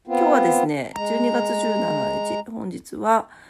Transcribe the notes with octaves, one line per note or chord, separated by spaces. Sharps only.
B3 C4 F4
G#3 A#5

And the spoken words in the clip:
今日はですね、12月17日、本日は、